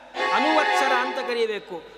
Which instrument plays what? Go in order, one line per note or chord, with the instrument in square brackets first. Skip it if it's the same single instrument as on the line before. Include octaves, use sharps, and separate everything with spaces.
[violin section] F#4 G#4 C5 A5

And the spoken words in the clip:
ಅನುವತ್ಸರ ಅಂತ ಕರೀಬೇಕು.